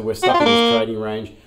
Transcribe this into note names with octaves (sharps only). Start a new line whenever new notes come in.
F#4
C4
F4
D4
A#3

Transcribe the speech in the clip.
We're stuck in this trading range.